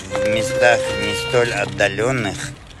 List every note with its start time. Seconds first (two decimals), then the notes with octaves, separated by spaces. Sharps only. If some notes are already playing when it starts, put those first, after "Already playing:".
0.11 C3 C5
0.35 C3
0.47 C5
0.59 C3
0.82 D2 A#4
1.07 D2
1.30 C3
1.54 D4
1.78 D4
2.01 C3
2.25 D4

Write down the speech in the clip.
в местах не столь отдаленных,